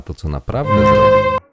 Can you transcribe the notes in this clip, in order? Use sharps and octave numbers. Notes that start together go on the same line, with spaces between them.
G#2 D#3 C5